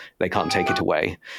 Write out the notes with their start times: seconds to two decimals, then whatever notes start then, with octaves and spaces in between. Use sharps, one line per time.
0.36 G#4
0.49 G5 D7
0.66 F#4 E5 D6 F#6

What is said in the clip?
They can't take it away.